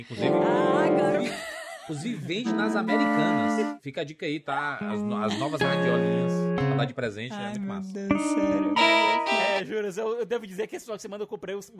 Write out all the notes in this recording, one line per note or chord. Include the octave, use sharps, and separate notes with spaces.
A2 D3 D#3 F3 G3
A3 B3 D#4 E4
D4 F5 B5
G#3
F3 G#3 G#4 C#5
C#3 C4 F#5 C6 E6
D4 D#4
E4 A#4 D#5 A#5 B5
G4 E5